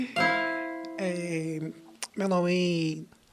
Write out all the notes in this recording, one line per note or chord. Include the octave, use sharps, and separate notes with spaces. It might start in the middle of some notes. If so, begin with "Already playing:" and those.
E4 C5 F5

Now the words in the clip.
É, meu nome